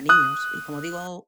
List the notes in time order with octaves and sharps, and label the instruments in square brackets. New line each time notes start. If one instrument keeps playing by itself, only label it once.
[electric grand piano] D#6 F#6